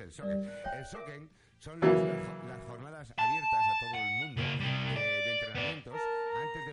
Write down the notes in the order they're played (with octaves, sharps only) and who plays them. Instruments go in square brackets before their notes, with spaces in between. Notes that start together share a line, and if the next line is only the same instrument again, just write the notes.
[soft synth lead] G3 [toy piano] A#4 D5
[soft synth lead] F#6
[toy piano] C#5 E5 G5
[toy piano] A#4 E5 [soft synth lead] D6
[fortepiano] C#3 E3 F#3 A#3
[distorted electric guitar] A5
F#5
C#3 A#3
C3 G3
D5
B3 D5
[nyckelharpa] A#4 A5
A#5